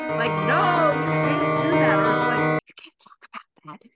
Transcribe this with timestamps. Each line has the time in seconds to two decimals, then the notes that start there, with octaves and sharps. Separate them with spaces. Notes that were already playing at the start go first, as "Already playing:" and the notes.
Already playing: B3 D#4
0.09 D#3
0.25 D#3 D#4
0.37 D#3 G4
0.50 F4
0.58 B3 D#4
0.74 B3 D#4
0.91 D#3
1.07 D#3
1.12 D#4
1.23 C3 D4
1.40 D#3
1.56 C3
1.72 D#3 D#4
1.88 G3
2.04 B3
2.21 B3
2.37 D#3